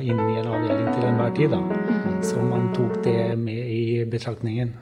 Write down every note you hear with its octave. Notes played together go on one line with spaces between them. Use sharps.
B4
A4
D#4
C#4
B3
G#3
F#3
E3
F#3
G#3
G#3
F#3
A3
F#3
F#3
G#3
A3
F#3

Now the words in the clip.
inne i en avdeling til enhver tid. da. Mm. Så man tok det med i betraktningen.